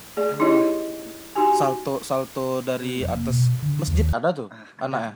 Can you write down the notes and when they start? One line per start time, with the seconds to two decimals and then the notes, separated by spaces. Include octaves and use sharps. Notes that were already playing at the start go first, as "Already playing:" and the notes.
0.17 A3 G#4 D5
0.39 C#4 D#4 E4 G4 C#5 D#5
1.35 D#4 F#4 G4 G#5
3.00 F1
3.14 A#3
3.30 B2
3.62 D3
3.87 D#2